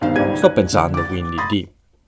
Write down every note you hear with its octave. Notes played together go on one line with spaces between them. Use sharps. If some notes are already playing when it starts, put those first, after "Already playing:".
B1 G2 D#3 C5 F5
C#2 G#2 G3 D4 G#6 D#7
F#6
D3
D6 A6
B5 C6 D#6 A6 A#6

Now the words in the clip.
Sto pensando quindi di